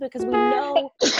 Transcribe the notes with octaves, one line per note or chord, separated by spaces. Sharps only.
F#4
F4 G#4